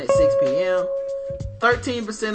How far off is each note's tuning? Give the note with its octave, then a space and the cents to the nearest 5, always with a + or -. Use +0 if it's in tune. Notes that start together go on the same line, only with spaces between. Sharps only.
C#5 -15